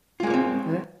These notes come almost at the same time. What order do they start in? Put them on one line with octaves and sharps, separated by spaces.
F4 G#3 A#3 C#5 C4